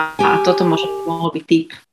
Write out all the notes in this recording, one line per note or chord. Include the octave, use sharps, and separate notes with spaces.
G4 G5 G#5